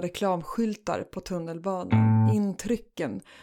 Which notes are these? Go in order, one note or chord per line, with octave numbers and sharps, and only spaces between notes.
A2